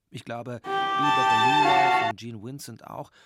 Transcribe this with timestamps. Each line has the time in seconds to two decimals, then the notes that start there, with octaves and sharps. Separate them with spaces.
0.67 G4
1.04 A5
1.62 F#4 F5